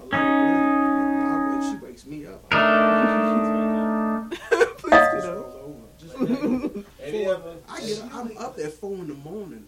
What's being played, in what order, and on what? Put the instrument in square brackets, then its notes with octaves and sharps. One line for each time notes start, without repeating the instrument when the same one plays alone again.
[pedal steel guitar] C#4 D#4
A3 D4 D#4 A#4
[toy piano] C#5 D#5 F5 F#5 D#6